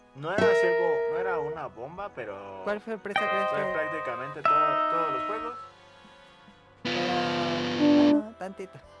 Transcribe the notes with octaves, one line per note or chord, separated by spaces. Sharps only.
A#4 E5
C5 D#5 G5
D#4 E5 E6
B3 F4
D4